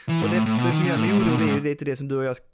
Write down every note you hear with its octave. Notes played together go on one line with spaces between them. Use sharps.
E3
G#2
A2
A2
B2
D#3
C#3
A2
G#2
A2
B2
A2
G#2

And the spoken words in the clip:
Och det, det som gör mig orolig är ju lite det som du och jag